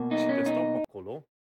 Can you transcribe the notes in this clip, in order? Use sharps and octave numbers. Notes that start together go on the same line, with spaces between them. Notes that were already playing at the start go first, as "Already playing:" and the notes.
Already playing: B2 A#3
D#4
C#4
D#4